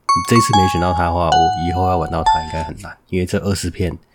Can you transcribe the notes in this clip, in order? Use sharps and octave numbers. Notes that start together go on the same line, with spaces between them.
C#6
C#6
G#5
F#5
A5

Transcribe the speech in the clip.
这次没选到它的话，我以后要玩到它应该很难，因为这二十片